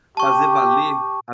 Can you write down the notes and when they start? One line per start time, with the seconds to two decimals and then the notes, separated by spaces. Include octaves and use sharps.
0.17 G4 A5 C#6